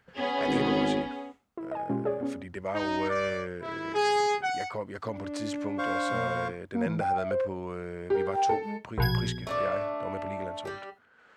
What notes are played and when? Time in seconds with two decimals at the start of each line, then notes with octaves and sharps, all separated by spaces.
0.16 B3 C#4 G#4
0.47 G#1
1.57 E4
1.71 D#5 G#5
1.89 B2 G#3 C#4 F4 G4
2.05 G#4 C#5 D5
2.21 B3 C#4
2.74 D#4
3.08 D5
3.62 E4
3.94 G#4
4.43 F#5
5.07 D4
5.78 C5 F5 C#6
6.10 B2 A#3
6.74 A#3
6.86 E3
7.01 G5
7.18 E5
7.31 C5
8.10 G4 A#4
8.34 G5
8.49 A4
8.64 G#3
8.98 A#1 B2 G#6
9.47 A3 D4 D5
10.65 G3 G4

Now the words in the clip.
Ja, det kan man godt sige. Øh, fordi det var jo... Øh, jeg, kom, jeg kom på det tidspunkt, altså øh, den anden, der havde været med på... Øh, vi var to, Pri, Priske og jeg, der var med på Ligalandsholdet.